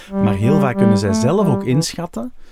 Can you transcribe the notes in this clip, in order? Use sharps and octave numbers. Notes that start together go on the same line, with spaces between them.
G3
G3
G3
A3
G3
E3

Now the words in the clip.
Maar heel vaak kunnen zij zelf ook inschatten.